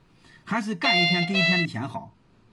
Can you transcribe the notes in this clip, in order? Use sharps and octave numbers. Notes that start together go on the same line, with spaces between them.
F5
E5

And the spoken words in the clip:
还是干一天给一天的钱好？